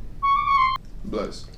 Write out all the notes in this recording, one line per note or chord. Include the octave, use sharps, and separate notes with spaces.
C#6
D6
C#6
C6